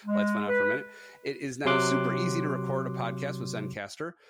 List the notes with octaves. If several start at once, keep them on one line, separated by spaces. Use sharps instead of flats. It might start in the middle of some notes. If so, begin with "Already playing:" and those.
G#3
B4
C3 F#3 C6 D6 F#6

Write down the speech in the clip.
Lights went out for a minute. It is now super easy to record a podcast with Zencastr.